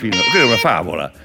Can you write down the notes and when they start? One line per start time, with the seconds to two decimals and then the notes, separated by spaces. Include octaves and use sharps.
0.13 A#4